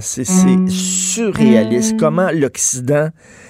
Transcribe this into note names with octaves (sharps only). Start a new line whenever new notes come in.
F#3
A3
A3